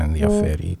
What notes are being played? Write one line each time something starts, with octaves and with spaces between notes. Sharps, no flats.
G#3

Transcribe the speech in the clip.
ενδιαφέρει